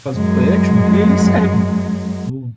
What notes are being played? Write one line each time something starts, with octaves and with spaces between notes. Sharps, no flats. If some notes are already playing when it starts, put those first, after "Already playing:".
F#2 G#3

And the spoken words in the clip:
fazer uns play action, ele serve. O,